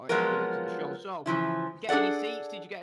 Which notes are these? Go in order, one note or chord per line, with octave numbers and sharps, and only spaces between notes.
F3 F#3 G#3 B3 F4 A#4
C#3 E3 F3 E4
D4 G#4 A4 D5 F#5